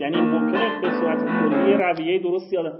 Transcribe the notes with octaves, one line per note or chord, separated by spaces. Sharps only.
D#3 A#3
D2 D3 F4 A5 C6
A2 E3 B3 D4 A4
A2 E3 F3 A3 B3
B1 A2 C4 C#4 G#4